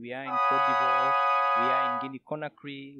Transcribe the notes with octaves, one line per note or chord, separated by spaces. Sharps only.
C#5 F5 F#5 G#5 B5 D#6